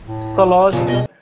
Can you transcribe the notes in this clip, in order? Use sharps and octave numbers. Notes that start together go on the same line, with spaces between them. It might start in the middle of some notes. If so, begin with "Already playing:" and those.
A2
F2 A#2 C#3
B2 G#4 D#5